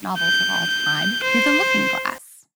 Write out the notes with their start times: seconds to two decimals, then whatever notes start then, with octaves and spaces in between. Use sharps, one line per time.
0.19 G6
1.24 C5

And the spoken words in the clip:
novels of all time, Through the Looking Glass.